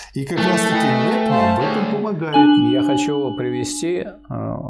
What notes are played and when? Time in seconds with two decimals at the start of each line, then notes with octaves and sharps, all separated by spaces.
0.38 F3 F#3 A3 E4
0.72 B4 D#5 G5 G#5
1.30 C5 F5 A5
1.61 D2 C#5
2.33 D4 G#5 F#7